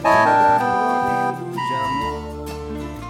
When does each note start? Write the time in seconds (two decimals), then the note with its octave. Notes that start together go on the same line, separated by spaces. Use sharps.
0.05 E4 C#5 D#5 G#5 A5
0.25 D4 A#4 G5 A5
0.59 B3 G5
1.57 A#5 B5